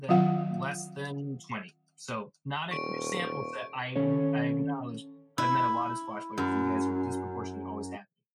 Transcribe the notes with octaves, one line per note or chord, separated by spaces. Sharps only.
D#3 F#3 C4 F4 F5 F#5
D#1 C#6 D7
D#3 C#4 A4 C#5
E4
F#2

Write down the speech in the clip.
Then less than twenty. So not a huge sample set. I I acknowledge, but I've met a lot of squash players, and you guys are disproportionately always happy.